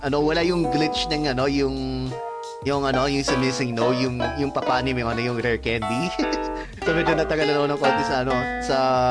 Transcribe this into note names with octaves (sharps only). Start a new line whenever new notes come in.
G3
B3 E4
G#4 A#4 D#5
G5
B3 C#4 E4 G4 G#4
F#3 B3 D#5
E4 G5 G#5
D#4 B4
F#4
E5 F#5 A5 C#6 E6
D#4 G4 A4 B4 D#5 A5
G#3 G4
G#4
A#3 A4 C5 G5 A#5
B3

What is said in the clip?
ano, wala yung glitch ng, ano, yung, yung, ano, yung sa missing no, yung, yung papanim, yung, ano, yung rare candy. so, medyo natagalan ako ng konti sa, ano, sa,